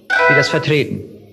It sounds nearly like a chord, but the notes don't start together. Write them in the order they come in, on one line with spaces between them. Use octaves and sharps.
F#5 G5 E5 B4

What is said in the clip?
die das vertreten.